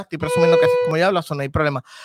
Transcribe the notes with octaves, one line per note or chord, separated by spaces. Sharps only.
B4